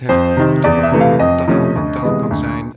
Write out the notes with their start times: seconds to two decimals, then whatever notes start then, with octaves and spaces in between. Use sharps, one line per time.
0.09 F2 C5
0.37 C3 D#3
0.64 E2 D5
0.83 E5
0.91 C3 E3 A3
1.01 F5
1.19 F2 D#5
1.47 C3 F3 A3 C#4
1.76 D2
2.03 C3 E3 G#3 B3
2.31 D2